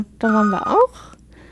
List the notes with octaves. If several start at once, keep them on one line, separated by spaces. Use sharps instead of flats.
F#6
D#6
D#6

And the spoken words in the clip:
Mhm. Da waren wir auch.